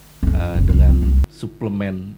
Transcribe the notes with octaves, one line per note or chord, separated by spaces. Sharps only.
F2 C#4
F1 A#1
C2 G3
C4
C2 F4